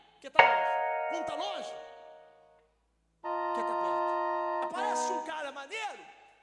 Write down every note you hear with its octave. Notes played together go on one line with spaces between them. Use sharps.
A#4 C#5 D#5 F5 F#5 A#5
F4 D#5 A5 A#5
B3 D#4